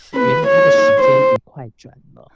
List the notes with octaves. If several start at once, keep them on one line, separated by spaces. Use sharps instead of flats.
B4
C#5
C5